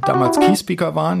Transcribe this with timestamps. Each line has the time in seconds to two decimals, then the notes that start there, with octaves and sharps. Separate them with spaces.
0.03 G4
0.14 F#4
0.25 E4
0.37 D4 F#4